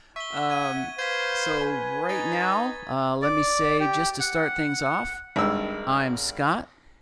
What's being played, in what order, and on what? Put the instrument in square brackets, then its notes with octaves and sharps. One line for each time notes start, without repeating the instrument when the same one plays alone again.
[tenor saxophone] E5 [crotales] C#6 G7
[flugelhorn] F#5 [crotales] G#6 D#7
[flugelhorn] B4 [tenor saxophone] C5 [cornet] F5 [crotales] G#6 B6
[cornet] G#5
[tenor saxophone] D#4 [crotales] A6
[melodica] D5
G4
F#5
[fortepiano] G#1 G2 E6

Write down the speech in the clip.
Um, so right now, uh, let me say just to start things off, I'm Scott.